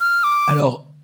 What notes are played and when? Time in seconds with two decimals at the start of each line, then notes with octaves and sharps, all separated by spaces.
0.01 F6
0.24 D6